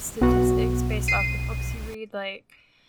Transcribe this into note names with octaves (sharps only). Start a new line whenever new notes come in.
B1 B3 F#4
C7 D#7